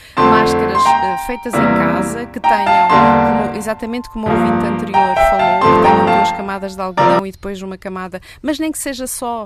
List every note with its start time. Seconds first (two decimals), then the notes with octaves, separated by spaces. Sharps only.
0.17 F2 D3 A3 C4 A5 C6
0.75 C6
0.85 G5 A#5
1.53 E2 C3 E3 G3 A#3
2.44 G5 A#5
2.66 F5 A5
2.90 E2 D3 G3 A#3 D4 A5 C6
4.26 G2 F3 A#3
4.94 G5 A#5
5.16 E5 G5
5.39 F5 A5
5.61 G2 F3 A3 C4 A5 C6
5.84 G5 A#5
6.07 F5 A5
6.97 C3 F3 C4 A#4 D5